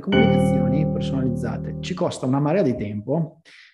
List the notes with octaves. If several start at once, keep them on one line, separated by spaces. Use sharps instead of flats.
D#1 C4 G4 F#6 C#7 F#7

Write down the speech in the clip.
comunicazioni personalizzate. Ci costa una marea di tempo